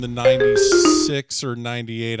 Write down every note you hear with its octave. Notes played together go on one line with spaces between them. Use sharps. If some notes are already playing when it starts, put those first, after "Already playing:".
C5
G#4
G4
F4
D#4